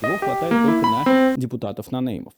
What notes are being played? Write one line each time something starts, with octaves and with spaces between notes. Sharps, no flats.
D#5
G4
A#3
E4
B5
C4